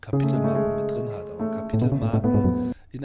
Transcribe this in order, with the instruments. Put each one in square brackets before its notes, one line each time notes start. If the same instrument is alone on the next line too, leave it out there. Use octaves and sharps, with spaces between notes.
[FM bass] C#3 [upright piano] G#4
[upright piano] A3
G#3
A3
G#3
A3
[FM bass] A2
B2
C#3
A2
A2
[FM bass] A2 [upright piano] B3
[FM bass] G#2
F#2